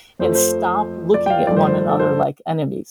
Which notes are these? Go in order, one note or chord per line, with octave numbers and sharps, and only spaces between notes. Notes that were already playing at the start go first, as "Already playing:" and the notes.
F2 F3 A3 C5
C5
D5
G5
F5
G2 F3 A3 D5
C5
C5
C5
A4
C5